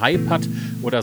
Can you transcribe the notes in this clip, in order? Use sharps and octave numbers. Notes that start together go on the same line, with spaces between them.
A#2 C#3 E3 A3 B3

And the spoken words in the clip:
Hype hat oder